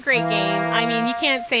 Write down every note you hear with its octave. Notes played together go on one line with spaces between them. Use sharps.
E3 A#3 F5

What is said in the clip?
great game. I mean, you can't say